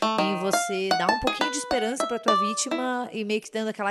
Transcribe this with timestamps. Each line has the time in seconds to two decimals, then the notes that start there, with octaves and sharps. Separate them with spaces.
0.02 A3
0.18 D#3
0.53 F5
0.91 F#5
1.09 A5
1.27 G#4
1.41 B4
1.71 F#5
2.00 E5
2.28 D5
2.71 E4